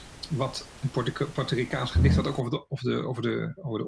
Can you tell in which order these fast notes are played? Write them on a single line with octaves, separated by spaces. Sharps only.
E2 C3 F3 G#3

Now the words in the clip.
wat, een Puerto Ricaans gedicht, wat ook over de, over, de, over, de, over de